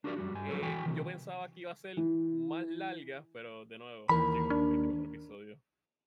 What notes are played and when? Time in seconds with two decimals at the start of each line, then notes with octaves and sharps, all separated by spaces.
0.04 D4 F#4 G4 A#4 C5 D5
0.16 F#2 G3 F#4
0.33 G2 G#5
0.49 F#3 F#4 A4 B4 C#5
0.61 E2 E3 F#4 G5 G#5
0.86 C3 D#3 E3 C4
1.97 E3
4.09 D#2 E3 A#4 B5
4.50 D4